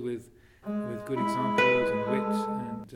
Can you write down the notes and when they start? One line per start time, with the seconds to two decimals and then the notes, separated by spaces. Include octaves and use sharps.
0.64 G#3
1.16 G#3 E4
1.58 B4
2.07 A4